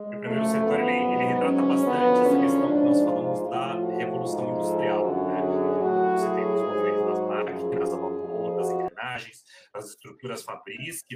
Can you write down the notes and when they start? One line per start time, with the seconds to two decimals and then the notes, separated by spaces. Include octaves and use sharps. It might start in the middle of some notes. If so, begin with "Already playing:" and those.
Already playing: G#3
0.25 F#2 F3 A3
0.65 B3
1.04 G#2 F#3
1.43 C#4
1.84 F#2 D3 F3 B3
2.23 C#4
2.63 G#2 F3 D4
3.02 F4
3.41 A2 F3 F4
3.82 F#4
4.21 G#2 F3
4.61 A4
5.00 F#2 D3 F#3 F#4
5.40 G#4
5.79 A2 F#3 F#4
6.20 G#4
6.58 G#2 G#4
6.64 F#3
6.99 F#4
7.38 F#2 F3 G#4
7.78 G#4
8.18 F2 F3
8.57 F#4